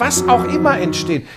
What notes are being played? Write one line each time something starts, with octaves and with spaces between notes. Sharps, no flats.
F2
F#3
F2
F#3
D#3
D#3
D#3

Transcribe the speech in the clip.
was auch immer entstehen.